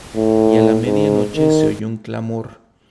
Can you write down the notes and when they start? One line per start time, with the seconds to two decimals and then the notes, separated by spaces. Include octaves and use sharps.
0.15 A2
0.85 G#2
1.36 D#3